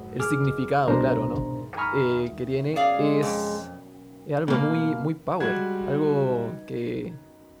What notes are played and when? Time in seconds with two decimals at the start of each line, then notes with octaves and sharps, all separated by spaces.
0.20 G#4 D6 F6
0.88 C2 B2 D4 A#4 C5 A#5
1.77 G#5 A#5 B5 C#6 D#6 F6
2.76 G#4 D5 F5
2.96 G#3
3.23 F2
4.48 B2 A#3
5.40 G3 G#3 F#4 G#6